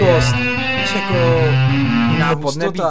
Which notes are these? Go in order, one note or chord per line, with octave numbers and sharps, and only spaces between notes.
B2
B3
C4
G3
B2
C3
C#3
A#2
E3